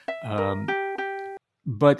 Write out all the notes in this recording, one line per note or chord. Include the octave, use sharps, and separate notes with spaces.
E5
A#4
G4
G4